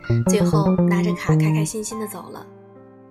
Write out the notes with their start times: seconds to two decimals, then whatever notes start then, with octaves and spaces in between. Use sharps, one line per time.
0.10 A#2
0.27 F#3
0.40 F3
0.53 D#3
0.66 F#3
0.78 F3
1.29 D#3